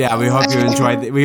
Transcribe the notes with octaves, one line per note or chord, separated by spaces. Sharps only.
C#4